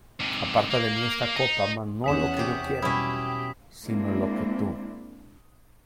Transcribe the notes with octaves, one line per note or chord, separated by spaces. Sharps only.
G#2 C3
A#3
D#4
E2 C#4 F#5 D#6 B6 E7
C3 G4
B2 G3 B3 C#4 E4 G4 D#6 B6
G#3 A#3 C4 D4 E4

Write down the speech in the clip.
Aparta de mí esta copa, mas no lo que yo quiero, sino lo que tú.